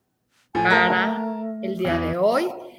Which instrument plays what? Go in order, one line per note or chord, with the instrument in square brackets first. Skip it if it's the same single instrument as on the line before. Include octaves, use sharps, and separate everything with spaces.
[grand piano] A2 F3 [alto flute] G#5
[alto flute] A3 [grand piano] A#4 A5 A#6
[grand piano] E2 E3